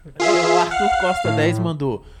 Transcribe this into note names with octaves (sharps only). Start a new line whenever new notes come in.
F4 G#4 E5 C7
F5 F#5
A2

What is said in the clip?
É, o Arthur Costa 10 mandou.